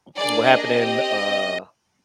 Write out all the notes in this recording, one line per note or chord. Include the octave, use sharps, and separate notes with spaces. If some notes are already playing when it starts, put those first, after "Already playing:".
A#3 D4 G#4 D5
D#5
C4 G4